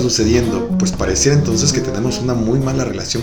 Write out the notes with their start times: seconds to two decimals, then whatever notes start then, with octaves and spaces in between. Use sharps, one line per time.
0.21 E2
0.47 A#3
0.69 F#3
0.97 C#2
1.33 F#2
1.71 C3
2.05 G#3
2.25 E1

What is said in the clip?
sucediendo? Pues pareciera entonces que tenemos una muy mala relación